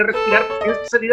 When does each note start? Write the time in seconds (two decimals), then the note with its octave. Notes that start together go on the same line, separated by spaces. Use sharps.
0.13 A4 B4
0.31 C5
0.50 C#5
0.61 D#5
0.68 D5